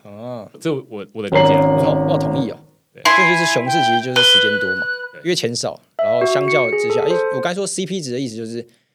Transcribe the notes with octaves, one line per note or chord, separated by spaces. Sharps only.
G#1 C#4 A#4 A#5 C7 F#7
E4 G#5 C6
G5
B4 G7
F#6
E5
F#4
C#7
G#4
A4
C5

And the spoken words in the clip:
啊！这我我的理解了，我我好我好同意哦。对，这就是熊市，其实就是时间多嘛，对因为钱少，然后相较之下，诶，我刚才说 CP 值的意思就是